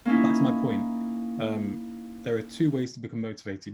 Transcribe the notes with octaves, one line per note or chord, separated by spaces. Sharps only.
A#3 C#4 D#4 E4